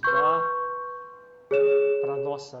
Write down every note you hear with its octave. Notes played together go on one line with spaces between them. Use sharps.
B4 C6 C#6 G6
G#4 C#5 E7